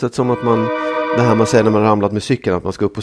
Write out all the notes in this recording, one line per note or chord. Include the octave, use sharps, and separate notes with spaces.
D#4 B4 D6